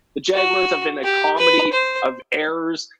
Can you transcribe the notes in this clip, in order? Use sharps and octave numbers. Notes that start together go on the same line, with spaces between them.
F#4
G4
B4
C5